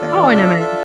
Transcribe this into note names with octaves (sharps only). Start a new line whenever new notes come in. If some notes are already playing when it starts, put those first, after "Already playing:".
Already playing: D4 F4 A4
D5
D5
E5
D4 F4 A4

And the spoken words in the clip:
Ganon. Oo naman.